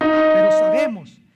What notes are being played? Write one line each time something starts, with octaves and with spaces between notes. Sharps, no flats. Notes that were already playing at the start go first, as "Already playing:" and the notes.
D#4